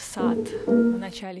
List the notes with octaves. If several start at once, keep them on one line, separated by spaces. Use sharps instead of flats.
A#3 A#4
A4
A4
A#3 A#4